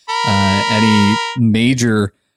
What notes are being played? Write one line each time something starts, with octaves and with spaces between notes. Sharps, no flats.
A#4 B5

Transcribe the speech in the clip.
uh, any major